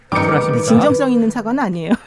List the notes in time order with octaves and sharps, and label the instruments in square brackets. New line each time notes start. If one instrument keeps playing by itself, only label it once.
[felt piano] D#3 [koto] G3 D#4 [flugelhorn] B4 [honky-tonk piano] D6 C#7